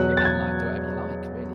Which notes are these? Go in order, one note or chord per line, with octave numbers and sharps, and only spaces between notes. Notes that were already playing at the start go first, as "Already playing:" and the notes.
Already playing: E2 B2 F#3 F#6
A6
G#6